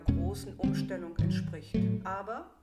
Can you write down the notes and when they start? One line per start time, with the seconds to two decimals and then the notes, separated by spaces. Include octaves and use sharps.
0.08 E2 B2 G#3 C#4
0.63 D3 G3 C4
1.19 G#2 D#3 F#3
1.74 A2 F#3 A3